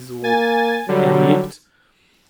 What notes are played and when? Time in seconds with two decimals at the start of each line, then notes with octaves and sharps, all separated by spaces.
0.24 A#3 G#5 A6
0.88 D3 F#3 G3